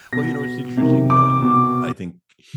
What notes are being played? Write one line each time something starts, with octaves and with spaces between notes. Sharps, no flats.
B2 A#6
C3 D#3
D6
B2